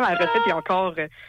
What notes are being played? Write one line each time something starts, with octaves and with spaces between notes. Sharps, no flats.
F5
E4
A#4